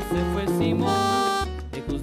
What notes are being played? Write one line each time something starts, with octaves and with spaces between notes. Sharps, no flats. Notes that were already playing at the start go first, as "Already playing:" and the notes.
Already playing: G#4
F3
F3
E3
F3
G#3 G4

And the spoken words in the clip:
se fue Simón, lejos